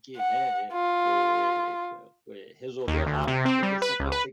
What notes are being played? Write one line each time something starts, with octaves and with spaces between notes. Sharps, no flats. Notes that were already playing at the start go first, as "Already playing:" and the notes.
F#5
F4
D#2
D2
C3
C4
G3
B4
C#2
B4